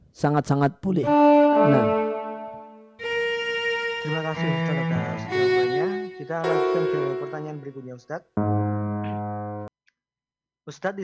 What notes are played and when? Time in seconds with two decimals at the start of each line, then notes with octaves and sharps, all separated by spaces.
1.06 D4
1.56 A3
3.01 A#4
4.34 E3
4.95 A2
5.28 F#4
6.44 E4 F#4 A4 A#4 C5
8.37 G#2